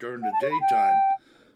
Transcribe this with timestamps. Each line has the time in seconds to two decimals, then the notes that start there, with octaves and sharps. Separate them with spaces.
0.22 F#5
0.32 A5
0.41 C#5
0.51 B5
0.61 G5